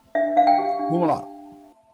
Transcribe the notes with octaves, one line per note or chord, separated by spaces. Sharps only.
D4 E5
D4 F5
G5
G4
D4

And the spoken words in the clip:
Vamos lá.